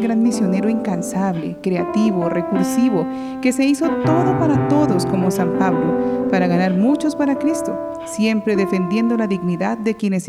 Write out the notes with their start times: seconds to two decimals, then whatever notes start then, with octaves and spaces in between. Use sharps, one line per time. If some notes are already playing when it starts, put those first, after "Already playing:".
Already playing: G3
0.11 G3
0.25 B3
0.33 A3
0.44 D4
0.55 C4
0.88 D4
1.78 F4
1.88 E4
2.05 F4
2.22 E4
2.55 C4
3.84 C4
3.88 B3
4.04 C3
4.21 D3
4.38 C3
4.55 C3
4.88 F3
5.21 G3
5.38 B3
5.54 C4
5.72 B3
5.88 B3
6.22 C4
6.55 D4
6.72 D4
6.88 E4
7.05 D4
7.21 E4
7.35 D4
7.49 E4
8.55 F4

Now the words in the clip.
gran misionero incansable, creativo, recursivo, que se hizo todo para todos como San Pablo, para ganar muchos para Cristo siempre defendiendo la dignidad de quienes